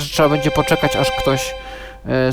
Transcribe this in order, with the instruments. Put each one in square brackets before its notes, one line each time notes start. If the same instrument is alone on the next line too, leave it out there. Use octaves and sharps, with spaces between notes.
[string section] C5 G5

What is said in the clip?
że trzeba będzie poczekać, aż ktoś E,